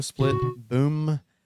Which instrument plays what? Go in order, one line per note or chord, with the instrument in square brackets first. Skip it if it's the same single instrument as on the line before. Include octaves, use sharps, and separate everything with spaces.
[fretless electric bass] B2 D3 [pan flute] F#4
[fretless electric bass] A2 C#3
B2 D3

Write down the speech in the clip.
Split Boom